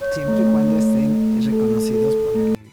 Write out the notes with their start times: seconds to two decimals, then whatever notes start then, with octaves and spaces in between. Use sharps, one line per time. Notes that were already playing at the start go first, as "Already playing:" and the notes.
Already playing: C#5
0.28 A3
0.68 A3
1.10 A3
1.52 A4
1.94 A4
2.35 A3